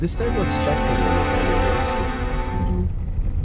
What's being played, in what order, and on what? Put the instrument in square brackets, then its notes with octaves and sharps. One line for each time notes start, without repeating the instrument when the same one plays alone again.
[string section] A3 B3 C4 D4 F#4